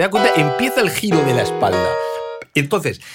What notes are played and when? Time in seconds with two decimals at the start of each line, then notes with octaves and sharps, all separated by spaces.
0.15 G4 B4 E5 F#5
1.11 E3 F#4 G#4 A#4
1.72 A#4 C#5 D#5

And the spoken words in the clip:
das cuenta? Empieza el giro de la espalda. Entonces,